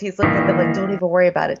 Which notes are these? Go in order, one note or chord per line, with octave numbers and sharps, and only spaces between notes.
D#3 E3 G3 A#3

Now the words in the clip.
He's looking at them like, "Don't even worry about it.